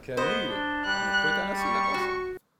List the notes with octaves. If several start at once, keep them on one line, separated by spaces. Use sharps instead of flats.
B3 C5 D#5
D4
G3 F#6
C#6
F#4